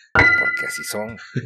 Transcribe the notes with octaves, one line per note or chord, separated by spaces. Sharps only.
F6 B6